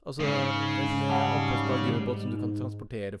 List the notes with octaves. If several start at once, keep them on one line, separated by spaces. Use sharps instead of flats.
G#2 C#3
G3 F5 F#5 A5